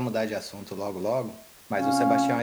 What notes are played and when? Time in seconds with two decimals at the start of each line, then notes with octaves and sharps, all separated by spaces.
1.77 C3 C#4 F4 F5